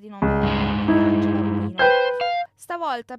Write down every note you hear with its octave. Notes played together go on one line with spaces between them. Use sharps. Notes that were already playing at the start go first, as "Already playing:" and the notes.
C#2
G2 G#3
D#4 E4
B4 C5 G5 G6
F5